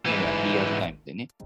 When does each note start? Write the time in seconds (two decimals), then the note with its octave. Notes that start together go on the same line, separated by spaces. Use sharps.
0.06 G#2 E3